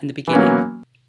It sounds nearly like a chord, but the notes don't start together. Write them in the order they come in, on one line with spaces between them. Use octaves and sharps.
E3 B3 C#4 A#3 F#3